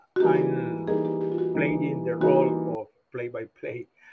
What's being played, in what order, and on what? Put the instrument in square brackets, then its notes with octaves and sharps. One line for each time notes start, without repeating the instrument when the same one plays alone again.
[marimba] F#4
[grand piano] E3 G3 A#3 D#4 [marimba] G4
[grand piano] E3 G3 A#3 D#4 [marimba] G#4
[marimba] G4
G4
F4
F#4
[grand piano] E3 G3 A#3 D#4
[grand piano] E3 G3 A#3 D#4 [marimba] F#4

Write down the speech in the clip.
I'm playing the role of play-by-play.